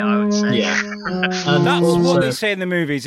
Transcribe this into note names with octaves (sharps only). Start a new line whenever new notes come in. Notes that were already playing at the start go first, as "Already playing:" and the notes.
Already playing: G#3
F#3
F3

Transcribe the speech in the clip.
I would say. Yeah, that's also, what they say in the movies.